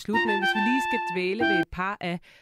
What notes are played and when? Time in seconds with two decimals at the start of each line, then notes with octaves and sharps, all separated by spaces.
0.13 F4 A#5
0.27 A5
0.41 G5
0.55 A5
1.40 E4 G5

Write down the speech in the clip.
slut, men hvis vi lige skal dvæle ved et par af